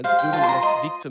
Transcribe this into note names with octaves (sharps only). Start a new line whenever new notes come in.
C5 F5
G5
F4 A5
C6
A#5
D#5 C6